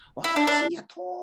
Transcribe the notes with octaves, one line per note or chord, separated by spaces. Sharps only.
E4
D4
D4